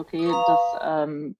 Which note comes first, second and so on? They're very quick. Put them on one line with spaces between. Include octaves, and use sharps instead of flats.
D#6 B4 C#6 A#5 F5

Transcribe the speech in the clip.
okay, das, ähm,